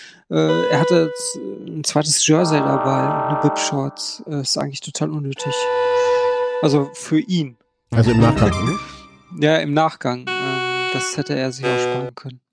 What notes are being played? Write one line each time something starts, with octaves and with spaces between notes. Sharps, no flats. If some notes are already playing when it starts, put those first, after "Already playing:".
B4
G3 A3 D4 D#4
B4 A5
A#2
A#1 A5 A#5 E7
E2 C#3 D#4 A#5
C2 G3 D#5 E6
C6 D6
D6
F#4
B2